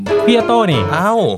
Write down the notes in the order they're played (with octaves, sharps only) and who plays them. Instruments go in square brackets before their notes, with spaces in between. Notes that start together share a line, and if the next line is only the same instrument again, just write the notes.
[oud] D4 E4 G#4
F4
F#2 D3 E3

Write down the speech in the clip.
พี่ออโต้นี่อ้าว